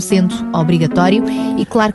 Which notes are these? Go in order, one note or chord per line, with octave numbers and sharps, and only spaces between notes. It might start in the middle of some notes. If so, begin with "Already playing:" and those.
Already playing: F#3
A3
A#3
B3
G#3 C4
A3
A3
A3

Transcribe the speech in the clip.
sendo obrigatório, e claro